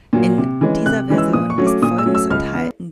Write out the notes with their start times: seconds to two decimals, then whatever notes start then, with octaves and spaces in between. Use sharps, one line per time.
0.13 A#2 F#3 A#3
0.38 C3
0.61 E3 G#3 C#4
0.86 C3 F#6
1.10 E3 G#3 C#4
1.18 E6
1.33 A#2 D#6
1.50 C#6
1.58 F#3 A3 C#4
1.67 D6
1.82 A#2 D#6
1.98 E6
2.06 F#3 A3 C#4
2.15 E6
2.30 C#2 F6
2.54 B3